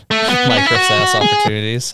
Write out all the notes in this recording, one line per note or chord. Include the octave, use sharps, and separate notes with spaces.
A3
B3
B3
C#4
E4
F#4
G#4